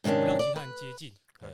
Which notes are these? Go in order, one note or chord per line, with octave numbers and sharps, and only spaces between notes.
G#2 C3 D#3 C#4 D4
D5
B4